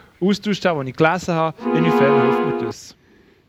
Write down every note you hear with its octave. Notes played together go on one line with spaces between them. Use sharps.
A#3 B3 F4 G#4